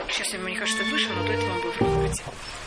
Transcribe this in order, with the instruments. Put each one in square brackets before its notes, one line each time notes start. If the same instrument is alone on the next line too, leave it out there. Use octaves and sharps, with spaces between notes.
[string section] A3
[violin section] C#6 A6
[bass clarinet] G2 [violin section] A#4
[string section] B1 E2 [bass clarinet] D#3 [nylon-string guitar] G4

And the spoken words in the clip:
Сейчас ему, мне кажется, вышел, но до этого он был в Руховате.